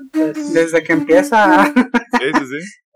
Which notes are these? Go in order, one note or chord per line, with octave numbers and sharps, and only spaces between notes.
D#4
D#4
D4
D4
D4
D#4
D4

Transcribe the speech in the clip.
pues. Desde que empieza. sí, sí, sí.